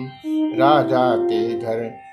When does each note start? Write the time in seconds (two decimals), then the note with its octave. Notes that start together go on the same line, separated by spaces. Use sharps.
0.23 D#4
0.54 E4
1.01 F4